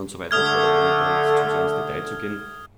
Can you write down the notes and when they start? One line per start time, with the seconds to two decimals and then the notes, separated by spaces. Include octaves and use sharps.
0.31 D3 A3 D#6 F6 G#6